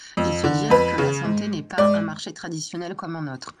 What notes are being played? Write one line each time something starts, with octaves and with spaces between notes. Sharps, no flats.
F2
D3
F2 B4
C#3
G#2
G#2 D5